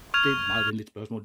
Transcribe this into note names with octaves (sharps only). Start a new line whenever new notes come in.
C#6 F6 G#6 F7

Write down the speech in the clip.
Det er et meget venligt spørgsmål.